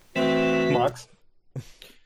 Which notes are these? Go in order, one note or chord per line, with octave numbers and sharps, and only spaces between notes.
E3 A3 C4 F#4 B4 E5